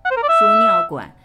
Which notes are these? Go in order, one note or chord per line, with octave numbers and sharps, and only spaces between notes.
F#5
C5
A#4
D5
E5